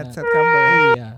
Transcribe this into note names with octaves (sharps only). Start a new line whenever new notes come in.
A#4